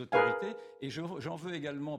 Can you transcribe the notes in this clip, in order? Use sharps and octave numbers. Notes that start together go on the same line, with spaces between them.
G#4 A#4 B4 F5 G#5